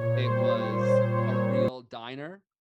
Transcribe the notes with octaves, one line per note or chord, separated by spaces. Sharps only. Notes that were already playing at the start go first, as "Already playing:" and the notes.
Already playing: A#2 C#5
C5
G3
C#5
A#2 C5
A#2 C#5